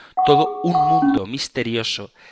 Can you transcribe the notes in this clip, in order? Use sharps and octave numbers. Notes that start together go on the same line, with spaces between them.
F#5 C#6
G#4
F#5 C#6
C#4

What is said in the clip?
Todo un mundo misterioso